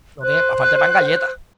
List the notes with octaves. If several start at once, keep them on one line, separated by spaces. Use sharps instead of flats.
C5 F#6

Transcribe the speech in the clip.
no tiene, aparte pan galletas.